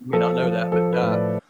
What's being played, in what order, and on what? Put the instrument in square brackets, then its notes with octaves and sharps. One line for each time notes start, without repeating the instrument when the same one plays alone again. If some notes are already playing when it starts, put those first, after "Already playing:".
[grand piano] F3 A4
F3
F3 A4
B4
A2
D5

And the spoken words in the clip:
may not know that, but uh,